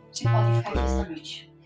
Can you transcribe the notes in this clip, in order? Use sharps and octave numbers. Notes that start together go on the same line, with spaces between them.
A#2
C2